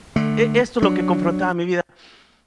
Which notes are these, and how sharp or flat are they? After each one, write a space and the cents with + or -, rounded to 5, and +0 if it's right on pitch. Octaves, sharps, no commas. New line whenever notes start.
D3 +20 A3 +0
F#3 +0 D4 +0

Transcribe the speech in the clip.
e, esto es lo que confrontaba mi vida.